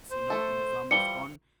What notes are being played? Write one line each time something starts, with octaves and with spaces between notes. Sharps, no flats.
C5
A3 A4
E3 F3 G3 C#7 G7